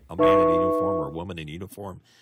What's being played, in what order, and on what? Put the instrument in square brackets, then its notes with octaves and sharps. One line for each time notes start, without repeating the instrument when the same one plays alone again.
[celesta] D#4 B4 E5 C#6